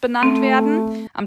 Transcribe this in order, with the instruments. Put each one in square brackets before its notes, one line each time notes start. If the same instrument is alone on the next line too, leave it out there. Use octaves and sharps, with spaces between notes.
[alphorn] A3 [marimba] C4